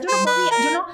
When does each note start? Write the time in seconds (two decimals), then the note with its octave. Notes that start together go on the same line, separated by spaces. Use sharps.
0.08 C5
0.27 B4
0.51 A#4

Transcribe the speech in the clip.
Yo no podía. Yo no.